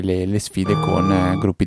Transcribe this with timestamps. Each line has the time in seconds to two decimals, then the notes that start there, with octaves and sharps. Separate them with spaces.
0.66 D#1 D6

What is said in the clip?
le, le sfide con eh, gruppi